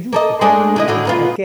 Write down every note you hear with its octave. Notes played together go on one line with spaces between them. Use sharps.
A#3 A4 D#5
G#3 A3 D4
D3 E4 D#5
A2 D3 F#4
A#2 B3 F4